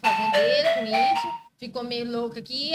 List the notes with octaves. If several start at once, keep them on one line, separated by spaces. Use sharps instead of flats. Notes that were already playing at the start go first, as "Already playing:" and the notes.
A5
D5
E5
G5
A#5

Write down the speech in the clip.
fazendeiro, com isso. Ficou meio louco aqui.